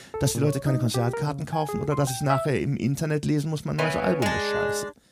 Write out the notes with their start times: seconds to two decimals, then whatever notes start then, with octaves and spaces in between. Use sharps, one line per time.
0.14 A4
0.35 A#2
0.47 C#5
0.67 D#4
0.94 G4
1.13 A#4
1.27 C#3
1.53 G#5
1.69 G#4
1.92 C6
2.07 G5
2.30 E5
3.78 E3 B3 C#4
4.22 G#3 D4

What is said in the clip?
dass die Leute keine Konzertkarten kaufen oder dass ich nachher im Internet lesen muss, mein neues Album ist scheiße.